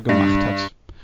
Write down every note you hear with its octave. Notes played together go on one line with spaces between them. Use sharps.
G2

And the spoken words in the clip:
gemacht hat.